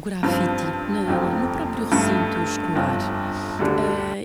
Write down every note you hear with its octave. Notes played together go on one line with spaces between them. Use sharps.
G2 F3 C4
F1 F2 F3 C4
G2 F3 A3
G1 F2 F3
D2 D3 G3 D4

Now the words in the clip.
grafite na, na, no próprio uhum. recinto escolar. Uh,